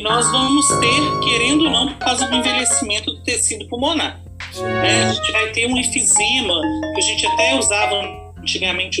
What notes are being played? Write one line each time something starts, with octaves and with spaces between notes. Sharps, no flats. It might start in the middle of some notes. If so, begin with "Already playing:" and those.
D#3 G#3 A#3
C#6
G#1 C#2
F2 A#4
F4 F#5
C#5 G5
D#4 A#4
G#4 D#5 G#5
F5
C#5 F5
A2 F#4 C#5
D#5
F5
G#5
C5
D#4
D#5
A5
A#5
E5
G#4
F#5
G#4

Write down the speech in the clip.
nós vamos ter, querendo ou não, por causa do envelhecimento do tecido pulmonar. Né? A gente vai ter um efizema, que a gente até usava antigamente